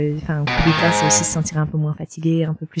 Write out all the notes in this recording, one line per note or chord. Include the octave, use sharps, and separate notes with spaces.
B2
A#2
D#3
G#2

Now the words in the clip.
enfin, un coup d'éclat, c'est aussi se sentir un peu moins fatigué, un peu plus